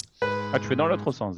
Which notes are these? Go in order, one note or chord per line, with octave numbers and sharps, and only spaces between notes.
G#2 B4